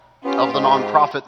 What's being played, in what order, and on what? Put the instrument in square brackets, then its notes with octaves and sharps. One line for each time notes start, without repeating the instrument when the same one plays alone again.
[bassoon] B3 [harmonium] C#4 [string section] F4 G4
[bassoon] G#2 [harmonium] G#3